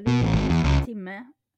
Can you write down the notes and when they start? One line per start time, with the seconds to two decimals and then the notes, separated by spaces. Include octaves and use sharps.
0.07 B2
0.21 A1
0.34 G#1
0.50 E2
0.64 C#2